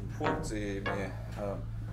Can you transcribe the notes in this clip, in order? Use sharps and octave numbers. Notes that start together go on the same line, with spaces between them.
G2 D#3 F#3
G2 D3 F3 C#5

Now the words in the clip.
функциями э,